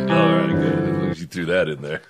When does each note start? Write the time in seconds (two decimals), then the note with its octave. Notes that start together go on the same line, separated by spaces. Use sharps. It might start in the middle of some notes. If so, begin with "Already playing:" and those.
Already playing: C3 G3 C4
0.10 E3
0.52 G2 D3 F3 C4